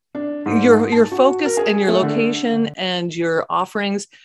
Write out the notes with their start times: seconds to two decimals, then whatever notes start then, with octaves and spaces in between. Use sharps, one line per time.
0.15 D4
0.46 G#2
0.92 A5
1.12 F#4
1.45 A#4
1.57 G#4
1.88 A3
2.02 D3